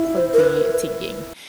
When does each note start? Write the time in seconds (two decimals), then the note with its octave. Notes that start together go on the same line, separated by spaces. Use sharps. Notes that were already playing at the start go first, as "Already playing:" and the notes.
Already playing: E4
0.16 C5
0.34 A#4
0.40 B4